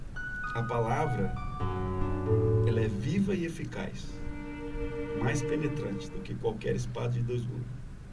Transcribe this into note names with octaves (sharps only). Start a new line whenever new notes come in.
F#6
D#6
F#5
D6
F#2
D4
A2
D4 A#4